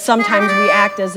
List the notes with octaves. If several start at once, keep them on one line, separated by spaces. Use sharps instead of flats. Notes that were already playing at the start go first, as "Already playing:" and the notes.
G#4
D#4
G4
D5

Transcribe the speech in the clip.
sometimes we act as